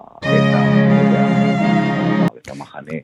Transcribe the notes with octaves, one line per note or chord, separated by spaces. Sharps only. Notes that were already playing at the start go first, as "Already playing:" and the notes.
C#3 F3 G#3 D#5
F5
C#3 F3 G#3 D#4